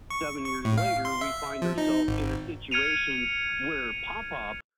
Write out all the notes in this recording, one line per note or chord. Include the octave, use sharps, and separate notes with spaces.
C#6
C#6
A2
F5
C6
E5
F3
D#4
G#1
F6 G#6 C#7 D#7 F7